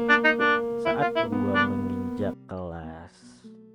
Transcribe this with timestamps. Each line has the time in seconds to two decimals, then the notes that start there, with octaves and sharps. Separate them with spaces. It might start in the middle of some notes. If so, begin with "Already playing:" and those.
Already playing: A#3
0.09 D4
0.24 D#4
0.40 A#3 D4
0.86 E4
1.01 F4
1.16 E4
1.23 A#3
1.32 B3
1.55 D4